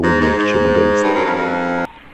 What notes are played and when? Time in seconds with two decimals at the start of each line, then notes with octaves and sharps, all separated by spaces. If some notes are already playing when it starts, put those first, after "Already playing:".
0.03 G#2
0.20 G#2
0.37 G#2
1.03 G2
1.15 F#2
1.25 F2
1.36 F2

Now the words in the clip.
умной, чем эгоист.